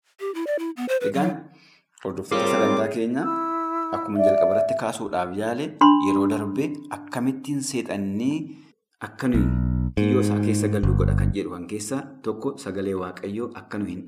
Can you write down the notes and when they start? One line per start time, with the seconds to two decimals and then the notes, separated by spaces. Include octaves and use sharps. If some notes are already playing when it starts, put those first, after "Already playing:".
0.20 G4
0.34 E4
0.47 D5
0.59 E4
0.77 B3
0.89 C5
1.01 B4
1.14 F#3
2.32 G3 C4 F4 G#4 A#4 C#5 D6
3.23 E4 E6
4.16 D5 E5
5.81 D4 B5 C6
9.35 B1
9.97 G#2
10.83 G1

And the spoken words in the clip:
Egaan hordoftoota sagantaa keenyaa akkuma jalqaba irratti kaasuudhaaf yaale yeroo darbe akkamittiin seexannee akka nuyi kiyyoo isaa keessa gallu godha kan jedhu kan keessaa tokko sagalee waaqayyoo akka nuyi hin